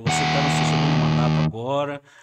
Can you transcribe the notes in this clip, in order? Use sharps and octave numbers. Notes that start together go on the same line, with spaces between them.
D#2 F#5